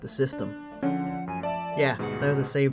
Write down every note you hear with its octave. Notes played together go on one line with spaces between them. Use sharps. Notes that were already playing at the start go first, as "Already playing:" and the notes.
D4
D3 F3 C#4 F#5
F#2 G#5
D5 E5 A5
D2 G#2 B2 G3 F#4 G#4